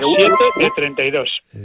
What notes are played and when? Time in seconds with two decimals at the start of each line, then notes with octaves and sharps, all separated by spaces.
0.04 A#5
0.14 D5
0.24 E5
0.33 C6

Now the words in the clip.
7 de 32.